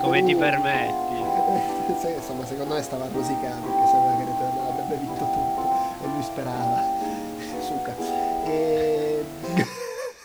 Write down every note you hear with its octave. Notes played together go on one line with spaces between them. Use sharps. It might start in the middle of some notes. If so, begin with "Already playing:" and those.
Already playing: B3 D4 E4 G4
C4 D#4 G#4 C#5
G#3 B3 D4 F4
G3 B3 E4
B3 D4 G4
C#4 E4 A4 C#5
G#3 C#4 F4 G#4
A#3 D#4 G4
A3 C4 E4 G4
A3 C4 D#4
C#4 F#4 A4
G3 B3 E4
C4 F4 A4
E4 A4 D5 F5
G3 A#3 C#4
A#3 D#4 G#4 C#5
A#3 D4 F#4 B4
G3 B3 E4 G#4
E4 A4 D5 F5
E4 A4 C#5 E5
E4 G4 C5 E5